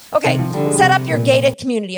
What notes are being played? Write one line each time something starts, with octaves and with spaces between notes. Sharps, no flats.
C3 D#3
F3
D3 G3
G#3
G3
C3
A#2 A#3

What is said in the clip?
Okay. Set up your gated community.